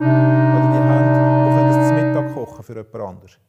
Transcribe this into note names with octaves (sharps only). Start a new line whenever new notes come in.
C3 D4 D#4